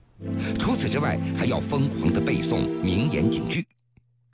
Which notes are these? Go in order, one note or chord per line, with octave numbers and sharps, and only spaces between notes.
G2 E3 A3 C4
E3 A#3 E4 G4